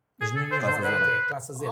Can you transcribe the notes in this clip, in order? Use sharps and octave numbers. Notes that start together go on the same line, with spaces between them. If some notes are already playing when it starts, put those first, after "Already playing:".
G#4
A4
C5
C5
B4